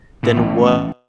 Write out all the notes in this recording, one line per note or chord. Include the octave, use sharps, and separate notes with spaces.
A2
A1